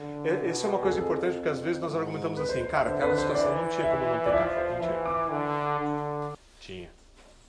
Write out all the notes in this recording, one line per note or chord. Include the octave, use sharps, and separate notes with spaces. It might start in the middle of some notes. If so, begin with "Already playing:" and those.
Already playing: D3
B2
G#4
F2 A4
G#2
B4
C5
C5
E5
D3 C5
B4
C5
E3 D5
E5
D5
F3 E5
C5
E3 E5
D6
D3
D3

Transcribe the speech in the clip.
Essa é uma coisa importante porque às vezes nós argumentamos assim, cara, aquela situação não tinha como eu não pecar. Mentira. Tinha.